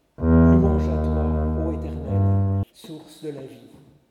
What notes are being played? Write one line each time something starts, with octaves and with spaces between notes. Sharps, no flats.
E2
D#2
G2